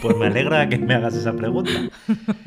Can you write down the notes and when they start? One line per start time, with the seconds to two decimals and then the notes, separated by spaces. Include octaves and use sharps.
0.08 A#4
0.23 F2 C#3 F3 A#3 D#4 F#4
0.53 F2 C#3 G#3 C#4 F4
0.82 B2 A#3 F4
1.12 D#3 A#3 F4
1.42 F#2 C#3 F3 B3 F4 F#4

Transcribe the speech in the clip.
Pues me alegra que me hagas esa pregunta.